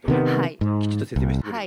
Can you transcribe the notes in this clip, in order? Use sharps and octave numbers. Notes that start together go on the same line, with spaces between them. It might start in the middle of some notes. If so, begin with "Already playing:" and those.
C3 D#3 B3
G#2
C2